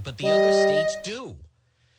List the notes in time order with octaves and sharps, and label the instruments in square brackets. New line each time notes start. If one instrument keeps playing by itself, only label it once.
[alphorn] G3 [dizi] D#5